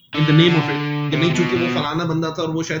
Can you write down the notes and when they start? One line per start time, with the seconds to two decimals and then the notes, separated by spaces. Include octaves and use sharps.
0.15 D3
0.48 D3
1.12 C3
1.30 C3
1.34 B2
1.56 B2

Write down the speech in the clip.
in the name of it कि नहीं चूँकि वो फलाना बंदा था और वो शायद